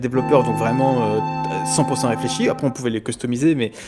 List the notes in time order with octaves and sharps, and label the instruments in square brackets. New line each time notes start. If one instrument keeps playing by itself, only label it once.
[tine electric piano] D#3 A#3 F4 [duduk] C4 [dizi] A5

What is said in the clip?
développeurs, donc vraiment euh, 100% réfléchies. Après, on pouvait les customiser, mais